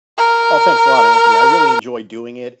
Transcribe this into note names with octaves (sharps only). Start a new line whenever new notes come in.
A#4